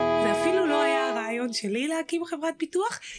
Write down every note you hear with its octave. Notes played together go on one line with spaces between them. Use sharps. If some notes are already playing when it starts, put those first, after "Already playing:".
Already playing: E2 B2 E4 G#4
E4 G#4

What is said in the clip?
זה אפילו לא היה הרעיון שלי להקים חברת ביטוח